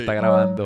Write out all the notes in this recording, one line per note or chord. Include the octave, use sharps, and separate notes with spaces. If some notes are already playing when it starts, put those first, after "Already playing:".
F#3